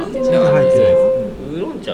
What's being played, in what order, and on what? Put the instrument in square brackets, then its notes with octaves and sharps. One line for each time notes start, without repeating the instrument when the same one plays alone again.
[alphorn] C5